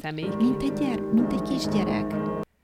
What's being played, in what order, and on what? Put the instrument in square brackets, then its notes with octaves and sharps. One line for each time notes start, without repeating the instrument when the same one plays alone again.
[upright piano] G#2 D#3 G3 D4 G4
G#2 D#3 G3 D4 G4
A#1 G#2 D#3 G#3 D#4
A#1 G#2 D#3 G#3 D#4
A#1 G#2 D#3 G#3 D#4